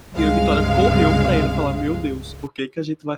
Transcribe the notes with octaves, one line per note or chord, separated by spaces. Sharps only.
C#2 G2 C3 G#3 F5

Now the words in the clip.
E a Vitória correu pra ele falar: Meu Deus, o que que a gente vai